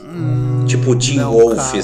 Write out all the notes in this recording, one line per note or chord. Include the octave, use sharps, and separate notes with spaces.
B2